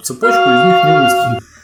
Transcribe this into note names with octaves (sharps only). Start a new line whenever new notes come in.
F#4 F5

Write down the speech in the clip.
Цепочку из них не выстроить.